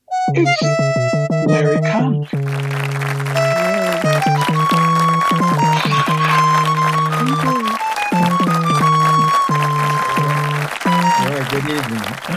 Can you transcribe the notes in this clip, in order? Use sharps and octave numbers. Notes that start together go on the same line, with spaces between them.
F#5
C#3
F5
D#5
D3 E5
C#3
B2
D3
D#3 E5
E3 D#5
D#3
D#5
D#3
E5
D3
C#3
E5
D3 D#5
G5
D3
B5
D#3
C#6
E3
E3
F3 C6
D3
A#5
D#3
D3
C#6
D#3 C6
C#6
C#6
C6
C#6
C6
C#6
D#6
D6
C6
C#6
A5
G#5
F3 A5
C#6
F3
E3 D#6
D6
D3
D#3 C#6
D3 C6
D3
F3 B5
A#5